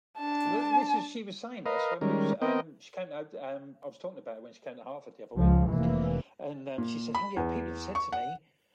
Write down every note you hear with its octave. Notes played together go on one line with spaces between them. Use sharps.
D4 A5
A#4 B4 D#5 F5
D#3 G3 G#3 C#4 A#4
B3 C4 A#4 D#5 G5
C#2 F3
F1 E3 A#3
A#2
B5
E2
C#6
F#5